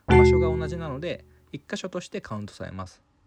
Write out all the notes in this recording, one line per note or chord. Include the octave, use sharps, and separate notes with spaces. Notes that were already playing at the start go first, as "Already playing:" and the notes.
D#2 B2 G#3 F#4 A5 C7